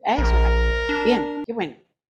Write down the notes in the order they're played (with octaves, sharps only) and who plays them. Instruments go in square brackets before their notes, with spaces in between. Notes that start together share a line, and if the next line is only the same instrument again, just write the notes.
[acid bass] A#1 [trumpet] A#4
[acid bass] D4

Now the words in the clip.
Eso es arte. Bien, qué bueno.